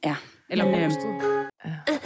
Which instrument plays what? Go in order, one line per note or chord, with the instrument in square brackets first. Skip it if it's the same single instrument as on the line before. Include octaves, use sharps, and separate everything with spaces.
[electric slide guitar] C#3 C#4 [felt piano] C5 C#5
[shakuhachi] G#4 [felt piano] F#6 G#6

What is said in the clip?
Ja. Eller Men, hostet. Ja.